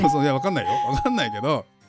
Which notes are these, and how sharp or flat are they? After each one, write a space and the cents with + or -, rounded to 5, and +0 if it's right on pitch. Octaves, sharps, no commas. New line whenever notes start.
G#5 -40
G#5 +0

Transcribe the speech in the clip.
そうそういや分かんないよ。分かんないけど